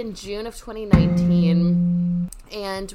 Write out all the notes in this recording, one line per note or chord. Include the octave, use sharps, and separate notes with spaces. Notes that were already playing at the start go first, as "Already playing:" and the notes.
F3